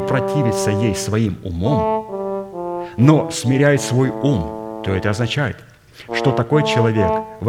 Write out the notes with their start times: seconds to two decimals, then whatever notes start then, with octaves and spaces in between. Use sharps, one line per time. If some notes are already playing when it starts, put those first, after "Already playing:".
Already playing: G3
1.66 A3
2.09 G3
2.53 F3
2.99 E3
3.42 D3
3.72 A2
4.01 A2
6.08 A#2
6.52 A3
6.96 A3